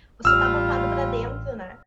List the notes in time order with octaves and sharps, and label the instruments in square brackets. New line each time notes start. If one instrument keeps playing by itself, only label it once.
[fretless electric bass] A1 [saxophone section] G3 F4 [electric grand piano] E6 F6